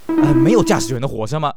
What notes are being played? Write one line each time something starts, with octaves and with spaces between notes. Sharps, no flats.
E4
D#4
E4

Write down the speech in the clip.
呃没有驾驶员的火车吗？